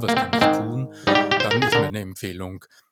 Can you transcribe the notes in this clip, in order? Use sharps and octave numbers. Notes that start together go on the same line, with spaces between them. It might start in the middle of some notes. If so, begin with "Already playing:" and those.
Already playing: A#2
A#3
C4
A#3
G#2 D#3 G#3 C4
G#2 G3 D#4
G4
G4
C5
A#4
G#4
D3 A#4